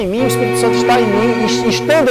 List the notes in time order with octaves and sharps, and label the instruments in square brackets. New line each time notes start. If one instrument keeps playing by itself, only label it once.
[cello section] B2 F#4 A#4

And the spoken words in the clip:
em mim, o Espírito Santo está em mim, e estando